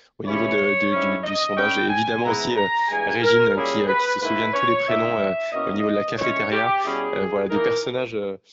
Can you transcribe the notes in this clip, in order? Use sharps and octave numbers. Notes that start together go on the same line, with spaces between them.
C#3 E3 G3 C#4 E4 C#5
G#2 G3 C#4 E4
D#5
D#3 G3 C#4 G5
G#5
G#2 E3 G#3 B3 E4 A#5
A#5
G2 E3 G#3 G#5
A#4
A#2 G3 A#3 C#4 E4 G#4
B4
G#2 D#3 A#3 E4 B4
C#5
A#2 A#3 D#4 E5
B2 A#3 C#4 E4 D#5
A#2 G#3 C#4 E4 C#5
G4
B2 G3 C#4 E4 G#4
E3 A#3 D#4 A#4